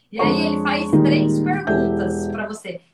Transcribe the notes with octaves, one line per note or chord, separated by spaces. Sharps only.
F2 G#3 D4 C#5 C#6
D#2 A#2 D#3 G3 G#3 D#4
E1 E3 G4 A4 E5 G6